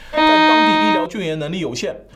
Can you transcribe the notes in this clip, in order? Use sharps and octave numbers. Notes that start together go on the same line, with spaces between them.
D#4